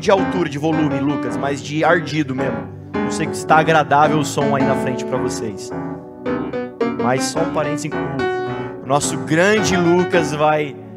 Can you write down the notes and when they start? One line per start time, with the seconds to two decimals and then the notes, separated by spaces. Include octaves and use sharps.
0.17 F2 C#3 E3 C4
0.73 F2 C#3 E3 C4
0.91 C#4
1.10 D4
1.28 C#2 C3 E3
1.83 F#2 D#3
2.38 D#2 C#3 E3 C#4
2.94 D#2 D3 G#3
3.49 D#2 C#3 E3
4.04 C#2 C#3 E3 A3
4.41 A3
4.60 F2 C#3 E3 A3
5.15 E2 C#3 E3
5.70 F2 C#3 E3
6.26 D2 C3 D#3 B3
6.53 B3
6.81 F#2 D3 A#3
6.99 A#3
7.17 C4
7.36 D2 D3 C#4
7.64 D4
7.92 E2 C#3 E3 F#4
8.19 F#4
8.46 C2 B2
9.02 C2 C3 E3
9.57 F2 C#3 E3 F#4
9.71 F4
9.85 F4
9.99 F#4
10.13 F2 D3 F#4